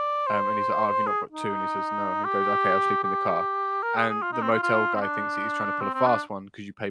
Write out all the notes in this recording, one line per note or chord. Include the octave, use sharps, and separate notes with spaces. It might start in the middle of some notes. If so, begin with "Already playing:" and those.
Already playing: D5
C5
G#4
D#4
G4
G4
A#4
G#4
G#4
F4
D#4
C4
F4
F4
C4
D4
C4
C4
D4